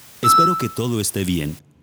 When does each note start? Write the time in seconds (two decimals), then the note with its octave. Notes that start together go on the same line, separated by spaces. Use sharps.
0.24 E6